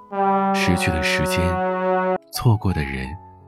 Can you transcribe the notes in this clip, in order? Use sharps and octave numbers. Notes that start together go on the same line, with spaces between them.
G3
F#3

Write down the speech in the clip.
失去的时间，错过的人。